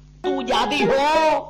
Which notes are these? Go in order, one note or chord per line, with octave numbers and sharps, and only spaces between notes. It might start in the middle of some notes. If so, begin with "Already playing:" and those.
F#4
G#4
G#4
A#4
D#5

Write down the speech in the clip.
杜家弟兄，